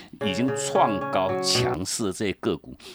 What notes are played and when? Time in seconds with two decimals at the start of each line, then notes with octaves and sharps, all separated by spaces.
0.21 C#3
0.48 C#3
0.75 C#4
1.01 C#4
1.29 F#3
1.55 B2